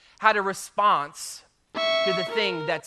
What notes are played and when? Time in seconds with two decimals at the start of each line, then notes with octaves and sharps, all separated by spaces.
1.75 E5 C#6
2.29 A#4